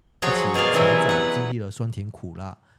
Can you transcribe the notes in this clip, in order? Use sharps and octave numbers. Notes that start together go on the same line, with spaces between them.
F3 F#3 F#4 G#4 C#5
B2 G#4 A#4 D5 F5
C3 E3 F#3 B3 E4 G#5
B4 F#5